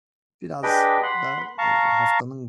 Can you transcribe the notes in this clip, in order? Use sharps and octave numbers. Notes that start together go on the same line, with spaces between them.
D4 G4 G#4 B4 D#5 G5
F#5 B5 C6
F5 A5 A#5 C#6